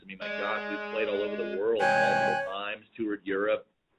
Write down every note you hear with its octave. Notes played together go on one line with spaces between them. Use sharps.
G#3 D5
C2 G#2 C3 E3 C#5 G5 G#5 F#6